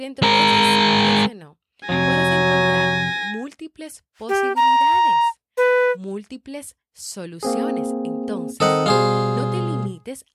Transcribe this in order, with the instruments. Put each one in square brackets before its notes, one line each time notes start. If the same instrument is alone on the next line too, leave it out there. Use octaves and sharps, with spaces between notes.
[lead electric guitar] G#3 A#4
[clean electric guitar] F2 C3 [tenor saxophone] F#3 [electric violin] G#5 A#6
[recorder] G4
A#5
B4
[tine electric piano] A#3 C4 G#4
[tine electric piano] D#3 C4 D#4 [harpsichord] A4 D#5 F#5
[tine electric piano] B2 G3 [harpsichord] F4 G#4 C5